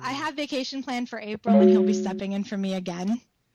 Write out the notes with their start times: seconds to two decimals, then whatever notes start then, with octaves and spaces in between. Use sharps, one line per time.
1.47 G#3
1.54 C#5
1.60 F#4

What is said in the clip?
I have vacation planned for April, and he'll be stepping in for me again.